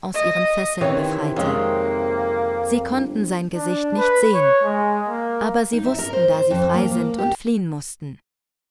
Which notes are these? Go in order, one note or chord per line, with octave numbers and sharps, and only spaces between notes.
D#5
C3 D#3 E3 C4 C#4 C#5
F2 D#3 G#3 A#3 C#4
G1
D4
B4
C#5
G#3
A#3
D#4
E5
A#4
C5
C5
F2
A#3
A#3
G4